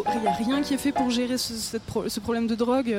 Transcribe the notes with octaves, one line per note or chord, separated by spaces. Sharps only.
G#3 B3 D4 G#5
A5
F5 G#5
F#3 B3 D4
F3 B3 D4 F5 G#5